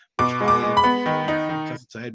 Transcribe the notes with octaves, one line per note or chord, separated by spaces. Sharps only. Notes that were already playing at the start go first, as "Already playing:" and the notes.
B2 D6
G#3
D6
G#3
B5
B3
D#3
D#4
D#3